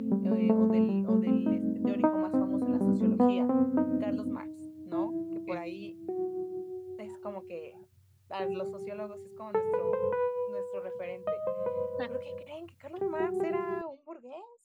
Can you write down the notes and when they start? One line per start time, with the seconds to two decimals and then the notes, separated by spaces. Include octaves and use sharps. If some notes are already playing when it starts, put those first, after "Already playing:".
Already playing: A3 C4
0.12 G3
0.32 A3
0.50 A3
0.70 A3
0.89 G3
1.08 A3
1.27 C4
1.46 D#4
1.85 B3
2.04 D#4
2.34 C4
2.62 B3
2.81 G3
3.01 A3
3.20 B3
3.49 C4
3.77 D#4
4.92 E4
6.09 F#4
8.40 G4
9.55 A4
9.74 B4
9.93 C5
10.12 B4
11.27 D#5
11.47 C5
11.66 B4
13.01 G4
13.20 F#4
13.40 G4